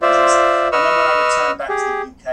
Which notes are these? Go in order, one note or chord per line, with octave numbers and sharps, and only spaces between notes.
F4 C5 D5 E5
B4 D#5 C#6 E6 F6
G4 G#4